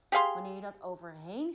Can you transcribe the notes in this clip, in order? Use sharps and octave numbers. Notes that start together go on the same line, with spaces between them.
G4 G#4 F5 C6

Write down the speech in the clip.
Wanneer je dat overheen